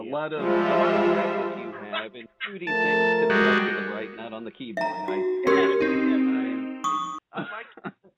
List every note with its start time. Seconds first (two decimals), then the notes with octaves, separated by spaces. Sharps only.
0.39 F3 G3 G#3 F4 E5
2.67 F3 A3 A#4 A5
3.30 G3 G#3 F#4
4.77 E5 A#5
5.08 F#4
5.47 C#4 G4 A#4 C6
5.81 C4 D#4
6.84 C#6 D#6